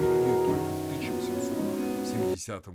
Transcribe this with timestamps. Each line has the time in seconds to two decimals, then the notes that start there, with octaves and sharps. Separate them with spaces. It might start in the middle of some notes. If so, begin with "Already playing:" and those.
Already playing: E2 B2 F#3 A#4
0.09 G#4
0.22 F#4
0.27 G#4
0.47 F#2 D#3 F#3 F#4
1.02 A#2 F#3 B3
1.22 B3
1.30 C#4
1.51 D#4
1.59 G#2 F#3 C#4
1.78 B3
1.96 B3
2.15 B2 F#3 C#4